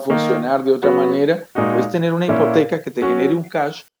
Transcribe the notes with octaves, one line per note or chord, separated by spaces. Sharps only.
D#3 A#3 D#4
F#3 B3 F#4
A#2 G#3 D#4 F#4
A#2 A#3 C#4 E4
F#3 C#4 F#4